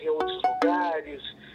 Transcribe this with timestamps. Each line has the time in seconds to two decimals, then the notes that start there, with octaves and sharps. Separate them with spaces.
0.20 F#4
0.44 F#5
0.62 D4